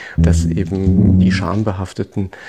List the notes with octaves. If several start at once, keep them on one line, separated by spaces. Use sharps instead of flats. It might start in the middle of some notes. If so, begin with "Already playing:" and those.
E2
F#2
A2
F#2